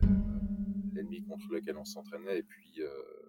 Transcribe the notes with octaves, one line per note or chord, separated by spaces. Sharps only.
G3 G#3